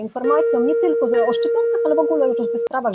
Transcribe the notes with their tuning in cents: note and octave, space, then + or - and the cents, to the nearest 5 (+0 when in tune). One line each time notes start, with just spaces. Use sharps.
A#4 -5
A#4 +0